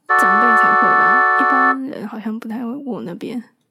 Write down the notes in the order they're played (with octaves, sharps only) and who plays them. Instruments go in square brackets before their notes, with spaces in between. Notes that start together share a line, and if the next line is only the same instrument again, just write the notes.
[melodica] F#4 A4 D5